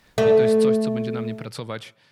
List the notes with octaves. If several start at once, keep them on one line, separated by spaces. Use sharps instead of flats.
A3